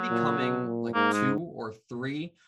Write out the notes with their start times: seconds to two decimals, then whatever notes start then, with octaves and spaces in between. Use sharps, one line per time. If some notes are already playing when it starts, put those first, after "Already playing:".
Already playing: F#3
0.10 A#2
0.39 B2
0.66 A#2
0.95 G#2 A#3
1.13 G#3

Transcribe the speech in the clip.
becoming like two or three.